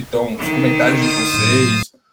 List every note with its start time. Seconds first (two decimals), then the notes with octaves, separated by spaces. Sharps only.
0.36 D3 D#3
1.01 F4 C5 D#6
1.30 F#2 A2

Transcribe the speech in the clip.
Então os comentários de vocês